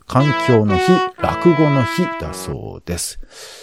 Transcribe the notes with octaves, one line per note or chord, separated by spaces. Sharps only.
A2 E3 E4
F#4
A2 E3 E4
F#2 E3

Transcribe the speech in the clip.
環境の日、落語の日だそうです。